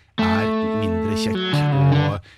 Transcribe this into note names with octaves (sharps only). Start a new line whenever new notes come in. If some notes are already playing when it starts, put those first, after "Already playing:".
A3
F#3
D3
C#3
D3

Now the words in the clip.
er mindre kjekk og